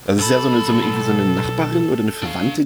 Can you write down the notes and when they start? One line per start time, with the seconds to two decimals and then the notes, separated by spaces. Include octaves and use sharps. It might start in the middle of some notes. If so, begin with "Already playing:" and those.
0.18 B1 A4 B5
2.22 D4 F5